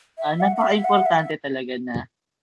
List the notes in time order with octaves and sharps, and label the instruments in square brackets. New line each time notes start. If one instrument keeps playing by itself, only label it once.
[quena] E5
F#5
F#5
E5
F#5
E5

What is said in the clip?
uh, napaka-importante talaga na